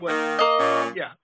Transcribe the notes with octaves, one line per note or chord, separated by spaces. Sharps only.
D#3 A#3
A#3 D#5
A#2 C#4